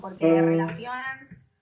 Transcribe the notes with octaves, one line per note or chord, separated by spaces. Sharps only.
E3